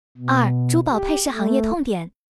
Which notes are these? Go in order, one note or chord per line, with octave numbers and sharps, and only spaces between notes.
B2
G4
A3